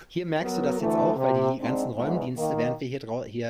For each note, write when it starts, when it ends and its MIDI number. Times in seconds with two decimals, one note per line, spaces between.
0.42 0.79 54
0.42 0.79 59
0.42 0.79 70
0.80 1.14 38
0.80 1.14 52
0.80 1.14 57
1.16 1.48 48
1.59 1.85 44
1.59 1.85 60
1.59 1.85 62
1.93 2.22 40
1.93 2.22 44
2.36 2.69 51
2.36 2.69 58